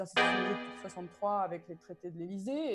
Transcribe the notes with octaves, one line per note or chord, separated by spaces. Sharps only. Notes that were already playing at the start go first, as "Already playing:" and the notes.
F2 B3 G#4 D5 D#5 G5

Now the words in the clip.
institutionnalisée depuis 63 avec les traités de l'Élysée.